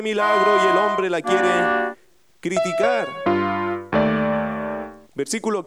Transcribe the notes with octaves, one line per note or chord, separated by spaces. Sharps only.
E4 D#5 F#5 C6
G3 A#3 D4 F#4
E5
C#5
G2 F4
D#2 A3 D5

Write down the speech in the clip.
milagro y el hombre la quiere criticar. Versículo